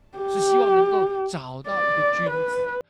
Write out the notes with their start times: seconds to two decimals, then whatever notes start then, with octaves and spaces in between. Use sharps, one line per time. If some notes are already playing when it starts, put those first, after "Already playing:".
0.18 G4
1.68 D5
2.29 B4